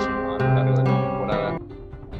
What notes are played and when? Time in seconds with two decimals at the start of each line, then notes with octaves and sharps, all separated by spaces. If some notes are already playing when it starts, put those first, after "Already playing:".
Already playing: G#3 C4 G4
0.40 C3
0.86 G3 C#4
1.32 E3